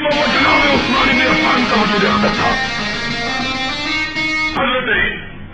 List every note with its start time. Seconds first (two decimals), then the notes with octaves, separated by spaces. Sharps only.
0.11 A#3
0.20 C4
0.35 D#4
0.61 G#4
0.72 G4
0.81 F4
0.96 D#4
1.42 G#3
1.57 G#3
2.34 A#3
2.48 C4
2.64 A#3
2.80 G#3
2.94 A#3
3.10 A#3
3.26 C4
3.41 C4
3.55 C4
3.70 D4
3.87 D#4
4.17 D#4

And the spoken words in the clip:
تو وہ جناب عثمان ابن عفان کا وجود اقدس تھا۔ حضرت